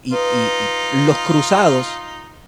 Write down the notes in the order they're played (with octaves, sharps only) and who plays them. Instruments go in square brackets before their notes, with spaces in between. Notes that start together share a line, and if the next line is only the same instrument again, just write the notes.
[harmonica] D#4 F4 [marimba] B4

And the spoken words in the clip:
Y, y- y los cruzados